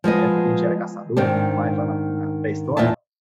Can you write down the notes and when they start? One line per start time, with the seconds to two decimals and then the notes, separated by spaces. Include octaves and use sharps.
0.04 F3 G#3 B3 D#5
1.17 G#2 D#3 C4 D4
2.77 E2 A#2 D5 E5 A5